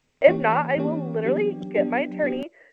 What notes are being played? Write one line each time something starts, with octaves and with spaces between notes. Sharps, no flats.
E3 A#3 C#4 G4 C#5
E3 A#3 C#4 G4 C#5
F#3 B3 D4 G4
F#3 B3 D4 G4
F#3 B3 D4 G4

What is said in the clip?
If not, I will literally get my attorney,